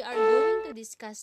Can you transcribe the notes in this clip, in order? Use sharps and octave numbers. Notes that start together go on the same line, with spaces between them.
A4